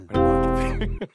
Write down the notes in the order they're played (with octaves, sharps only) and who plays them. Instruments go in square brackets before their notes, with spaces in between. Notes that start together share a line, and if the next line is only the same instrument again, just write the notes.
[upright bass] E1 [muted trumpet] C4 [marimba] E4 G4 F5